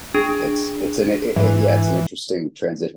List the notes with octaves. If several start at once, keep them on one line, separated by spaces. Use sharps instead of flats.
D4 G#4
G#2 E3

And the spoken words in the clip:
it's it's an it, it, yeah, it's an interesting transition.